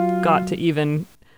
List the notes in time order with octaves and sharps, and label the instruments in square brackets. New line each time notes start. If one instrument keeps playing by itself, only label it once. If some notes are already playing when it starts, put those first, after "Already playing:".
Already playing: [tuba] F#3 [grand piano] F4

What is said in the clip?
got to even